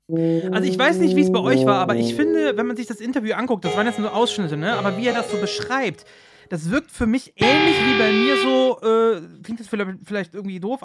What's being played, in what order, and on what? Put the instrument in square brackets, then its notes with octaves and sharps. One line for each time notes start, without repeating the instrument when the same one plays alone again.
[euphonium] E3
F#3
F#3
C3
A#2
G#4
[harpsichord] G#2 G#4 A#4 F#5
C3 D#3 G3
A#3 B3 C#4 D#4
D#4 G#4
[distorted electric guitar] G4 G#5